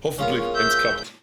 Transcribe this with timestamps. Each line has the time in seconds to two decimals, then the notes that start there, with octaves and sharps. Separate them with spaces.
0.18 G#3 B3 C#4 F4 A#4
0.55 E5 G6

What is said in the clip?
Hoffentlich, wenn es klappt.